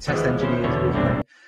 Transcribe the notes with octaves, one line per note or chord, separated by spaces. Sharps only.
D#2 E3 F3 G#3 B3
C#4 E4 C5
E2 B2 D3 C#5
G1 C2 D3 C4 D4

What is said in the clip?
test engineers with, you know,